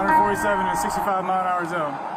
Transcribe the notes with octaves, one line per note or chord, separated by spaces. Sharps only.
D#4